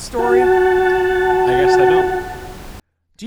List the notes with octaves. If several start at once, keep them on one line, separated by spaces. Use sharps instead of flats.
F#4 F#5 A5